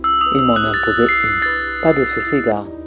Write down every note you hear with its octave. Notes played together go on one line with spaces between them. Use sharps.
E6
D#6
E6
F#6
A6
C7
A6